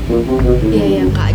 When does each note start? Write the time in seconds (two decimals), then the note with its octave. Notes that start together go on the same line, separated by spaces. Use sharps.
0.09 A#2
0.27 C3
0.43 B2
0.61 A2
0.73 G#2
0.85 G2
0.97 F#2